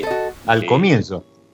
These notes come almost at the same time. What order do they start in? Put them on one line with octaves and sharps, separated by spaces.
A4 D#5 F#4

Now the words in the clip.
al comienzo.